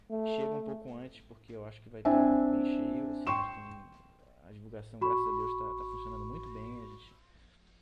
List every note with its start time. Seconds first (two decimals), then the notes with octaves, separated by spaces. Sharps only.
0.11 A3
2.05 C4 D4 E4 E5 G#5
3.27 G5 C6 C#6 E7
5.01 F#4 B5 C#6